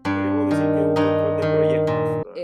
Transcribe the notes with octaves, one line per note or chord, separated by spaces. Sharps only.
G2 D4
D#3
G2 D#4
D#3
A#2